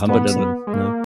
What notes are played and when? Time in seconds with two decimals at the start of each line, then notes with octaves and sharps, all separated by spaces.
0.08 B3
0.67 G#3
0.73 A#3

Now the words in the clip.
Da haben wir Thompson, dann ne?